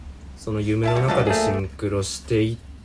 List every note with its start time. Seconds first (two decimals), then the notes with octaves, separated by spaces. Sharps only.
0.83 E3 E4 A5
0.95 G3 G#3 F#4
1.08 C#2 F#2 F3 D4 A4
1.27 A3 A#3 G#4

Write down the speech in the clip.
その夢の中でシンクロしていっ